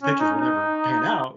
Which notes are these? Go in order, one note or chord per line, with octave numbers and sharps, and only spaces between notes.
C#4
D#4
D#4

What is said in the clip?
pictures will never pan out